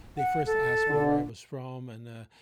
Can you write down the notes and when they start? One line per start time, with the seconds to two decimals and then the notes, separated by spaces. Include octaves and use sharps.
0.17 F#5
0.46 A4
0.88 D3